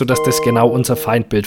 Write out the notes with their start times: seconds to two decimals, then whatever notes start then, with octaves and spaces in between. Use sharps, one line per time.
0.11 D#3 C6
0.49 D#3
0.84 D#3